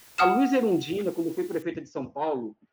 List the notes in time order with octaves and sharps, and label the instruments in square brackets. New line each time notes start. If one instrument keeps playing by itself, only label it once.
[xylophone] F#5 D#6 F6 E7